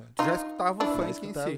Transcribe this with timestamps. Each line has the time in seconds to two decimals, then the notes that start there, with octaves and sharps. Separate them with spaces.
0.19 D#4 F4
0.80 D4 E4